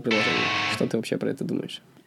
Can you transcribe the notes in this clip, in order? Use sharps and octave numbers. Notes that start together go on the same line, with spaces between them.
G#2 A3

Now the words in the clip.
приложения. Что ты вообще про это думаешь?